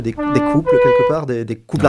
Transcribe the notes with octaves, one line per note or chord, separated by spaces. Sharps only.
D4
B4